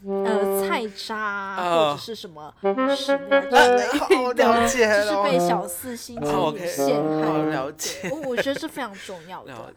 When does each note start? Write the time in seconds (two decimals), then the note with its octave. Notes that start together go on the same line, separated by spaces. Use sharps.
0.02 G3
2.64 G3
2.76 C4
2.87 C#4
3.08 C#4
3.31 C#4
3.52 B3
4.40 A#3
5.28 F3
6.15 D3
6.76 C#3
6.89 D3
7.02 D#3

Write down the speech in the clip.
呃菜渣或者是什么屎尿之啊类哦，的。了解就是，被小四星期哦女，OK，哦陷害的，了解我我觉得是非常重要的了。